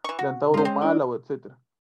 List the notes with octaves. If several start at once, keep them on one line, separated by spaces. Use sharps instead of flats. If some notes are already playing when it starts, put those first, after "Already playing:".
E3 C#6
F#4
G#3 C#4 F4 C5
C4
D4 E4 D5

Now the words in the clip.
de Antauro Mala o etcétera?